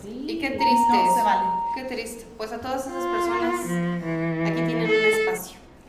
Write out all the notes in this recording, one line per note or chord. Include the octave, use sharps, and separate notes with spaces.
A#5
F4
F3
E3
A4